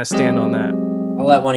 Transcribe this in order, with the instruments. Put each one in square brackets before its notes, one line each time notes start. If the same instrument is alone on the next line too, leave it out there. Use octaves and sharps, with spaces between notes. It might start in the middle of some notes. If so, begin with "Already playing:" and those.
[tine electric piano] F#3 G#3 C4 G4 G#4 D#5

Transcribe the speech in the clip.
of stand on that? I'll let one